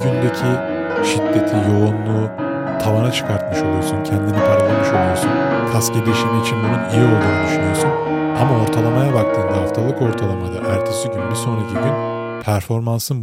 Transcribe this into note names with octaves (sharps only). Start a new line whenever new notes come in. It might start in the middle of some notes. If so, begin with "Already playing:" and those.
Already playing: F#2 B4
E3
F#2
E3
B4
G#2 A#4
D#4
E3 E4
G#2 F#4
E3
F#2
C#3 E3
F#2 E5
C#3 E3
F#2 D#5
D#3
F#2
D#3
D#5
F#2 C#5
C#3 E3 C#5
F#2 F#4
C#3 E3
A#2
A#2
F#2
D#3
F#2 G#4
D#3
E2 A#4
D#3
E2
D#3
G#2 D#5
D#5
C#5
E3
A#4
G#2 B4
E3
A#2
A#2 C#5
A#2
A#2 E5